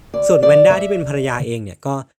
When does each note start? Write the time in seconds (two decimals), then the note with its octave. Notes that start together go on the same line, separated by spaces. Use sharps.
0.14 D2 D5
0.42 C3 F3 D5
0.70 G#2 E5